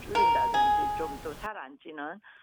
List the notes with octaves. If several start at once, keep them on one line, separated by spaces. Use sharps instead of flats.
A#4
G#4